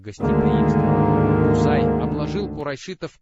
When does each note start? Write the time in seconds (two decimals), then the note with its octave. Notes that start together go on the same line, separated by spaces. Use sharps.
0.22 D2 G#2 D3 D#3 G#3 A#3